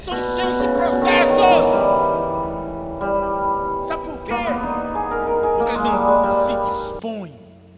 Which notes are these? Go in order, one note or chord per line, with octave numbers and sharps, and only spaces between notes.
B2
B2
C#3
C#3
B2
D#3
C#3
D#3
D#3
E3
G3
G3
A#3
B3
D#4
G#4
A#4
A#4
G#4
A#3
G#3
G3
G#3
G3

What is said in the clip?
estão cheios de processos. Sabe por quê? Porque eles não se dispõem